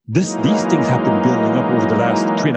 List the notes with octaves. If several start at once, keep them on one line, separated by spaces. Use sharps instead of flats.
E3 F#3 G#3 A#3 D#4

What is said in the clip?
This these things have been building up over the last three and